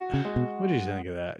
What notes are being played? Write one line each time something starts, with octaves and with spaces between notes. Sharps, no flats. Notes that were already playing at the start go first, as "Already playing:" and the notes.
Already playing: F#4
C#3
G#3
B2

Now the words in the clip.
what did you think of that?